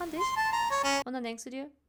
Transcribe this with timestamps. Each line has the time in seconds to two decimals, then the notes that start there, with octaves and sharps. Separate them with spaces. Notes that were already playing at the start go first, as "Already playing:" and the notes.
0.19 C6
0.37 A5
0.53 A#5
0.71 C#5
0.84 C#4